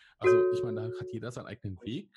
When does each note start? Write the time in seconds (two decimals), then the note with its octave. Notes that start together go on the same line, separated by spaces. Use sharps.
0.24 F#4 A4 C#5